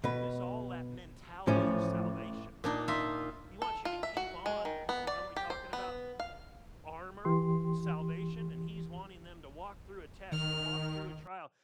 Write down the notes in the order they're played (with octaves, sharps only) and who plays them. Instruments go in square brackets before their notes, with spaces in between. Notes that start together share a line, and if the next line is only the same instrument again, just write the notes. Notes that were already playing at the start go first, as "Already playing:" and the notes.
[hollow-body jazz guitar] B2 B4
[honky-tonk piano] A1 [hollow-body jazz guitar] F3 C#4
[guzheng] A#2 D4 D#4
D#4 F4 E5
[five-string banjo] A4
F4
E5
F#4
G#3
D#3
B3
D5
G4
C5
B3
F5
[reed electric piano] E3 G4 C6
[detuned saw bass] D#3 [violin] F6